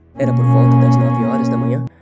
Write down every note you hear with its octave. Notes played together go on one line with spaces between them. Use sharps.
B2 A#3 C#4